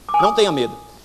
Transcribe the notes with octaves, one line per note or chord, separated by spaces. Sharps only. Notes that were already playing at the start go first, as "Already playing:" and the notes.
D6
G#5
D#6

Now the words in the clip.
Não tenha medo.